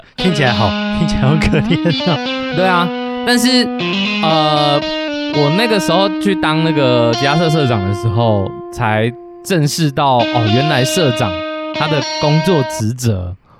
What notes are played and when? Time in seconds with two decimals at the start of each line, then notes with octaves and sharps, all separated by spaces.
0.20 B3
0.28 G#3
0.38 G3
0.47 G#3
1.73 D#4
1.89 C4
2.00 D4
2.16 B3
2.26 C4
2.52 B3
3.80 F3
3.93 G3
4.05 G#3
4.30 D#4
4.56 D#4
4.82 D#4
5.08 D4
5.34 D#4
7.13 F4
10.21 D#4
10.47 F4
10.72 D#4
11.75 D#4
11.88 D4
12.02 D#4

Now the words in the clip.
听起来好，听起来好可怜哦。对啊，但是呃，我那个时候去当那个吉他社社长的时候，才正式到哦，原来社长他的工作职责